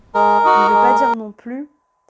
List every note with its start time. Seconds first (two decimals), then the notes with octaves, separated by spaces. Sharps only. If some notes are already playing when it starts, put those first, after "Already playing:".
0.14 G#3 A#4
0.44 D#4 F#4
0.73 G#3